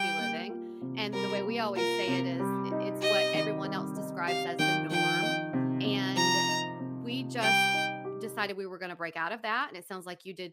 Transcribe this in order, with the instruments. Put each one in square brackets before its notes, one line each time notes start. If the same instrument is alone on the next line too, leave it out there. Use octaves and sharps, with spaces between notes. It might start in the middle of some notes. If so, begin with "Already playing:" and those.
Already playing: [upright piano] G3 [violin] G5
[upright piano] A#3
F4
C3
[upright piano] G3 [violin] A#4
[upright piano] A#3
[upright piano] F4 [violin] A#4
[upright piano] C3
G3
D#4
[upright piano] G4 [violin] D#5
[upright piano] D#3
G3
D#4
[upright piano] G4 [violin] F5
[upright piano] D#3 [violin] G5
[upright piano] F3 [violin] G5
[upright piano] D#4
C3
C3
[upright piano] F3 [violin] A#5
[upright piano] D#4
C3
C3
[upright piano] G3 [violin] G5
[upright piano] D#4
G4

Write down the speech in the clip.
be living mm-hmm. and the way we always say it is it's what everyone else describes as the norm and we just decided we were going to break out of that and it sounds like you did